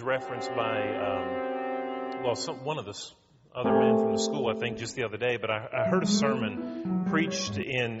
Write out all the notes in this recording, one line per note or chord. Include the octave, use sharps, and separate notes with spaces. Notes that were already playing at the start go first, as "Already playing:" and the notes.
F#2 C3 C4
A3 C4 G4 A#4 G#5
E5
F#3
G#3
A3
B3
E4
F#3
G3
C#5
G#2